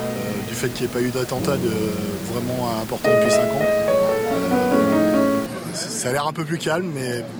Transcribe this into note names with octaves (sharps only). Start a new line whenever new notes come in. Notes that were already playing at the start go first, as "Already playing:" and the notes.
Already playing: B2 A3 D#5
F#2 C#3 E3
A2 G#3 D#5
D#5
E5
D#5
C#5
A4
C#4
B3
A2 G#3 C#4
D#4
C#4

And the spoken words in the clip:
Euh, du fait qu'il n'y ait pas eu d'attentat de, vraiment important depuis cinq ans. Euh, ça a l'air un peu plus calme, mais